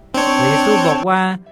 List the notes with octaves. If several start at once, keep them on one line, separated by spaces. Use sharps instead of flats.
C4 D4 C#5